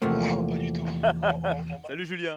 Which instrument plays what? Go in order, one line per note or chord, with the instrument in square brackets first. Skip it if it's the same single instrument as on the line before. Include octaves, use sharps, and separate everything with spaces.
[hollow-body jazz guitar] E2 C3 F3 A3 A#3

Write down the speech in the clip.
Non, pas du tout. salut Julien.